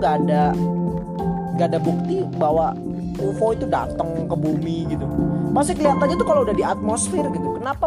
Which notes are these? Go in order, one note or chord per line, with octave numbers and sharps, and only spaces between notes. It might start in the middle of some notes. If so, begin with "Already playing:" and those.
Already playing: F2 A4 A5
F3
F2
F2
F2 G4 G5
C3
F3 F4 F5
C3
F3
F3
D3 C5
D3
D2 D5
F3
F3
D2
F3
G2
F3 C5 C6
G2
G2
G2
F3 A4 A5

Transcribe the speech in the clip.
nggak ada nggak ada bukti bahwa UFO itu datang ke bumi gitu. Pasti kelihatannya tuh kalau udah di atmosfer gitu. Kenapa